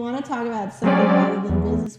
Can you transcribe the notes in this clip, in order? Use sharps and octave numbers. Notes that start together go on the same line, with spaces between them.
F#3 G#3 C4 C#4 D5
E2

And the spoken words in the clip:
want to talk about something other than business,